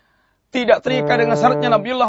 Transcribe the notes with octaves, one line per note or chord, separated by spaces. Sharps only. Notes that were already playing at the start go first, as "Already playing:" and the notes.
D3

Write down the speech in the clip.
tidak terikat dengan syaratnya Nabiullah